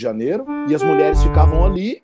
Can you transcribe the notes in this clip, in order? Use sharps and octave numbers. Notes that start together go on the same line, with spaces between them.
D4
G4
G1 D3
D#2
G1